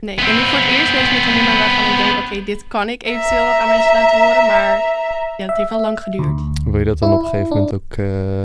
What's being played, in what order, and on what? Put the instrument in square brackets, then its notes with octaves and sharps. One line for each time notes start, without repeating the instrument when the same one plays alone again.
[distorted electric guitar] B3 C4
[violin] E5 A#5
[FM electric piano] E5
D2
E4
D4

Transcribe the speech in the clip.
Nee, ik ben nu voor het eerst bezig met een nummer waarvan ik denk... oké, dit kan ik eventueel nog aan mensen laten horen. Maar ja, dat heeft wel lang geduurd. Wil je dat dan op een gegeven moment ook eh,